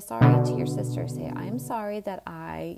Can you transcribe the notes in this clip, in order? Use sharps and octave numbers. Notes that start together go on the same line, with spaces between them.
B2 D3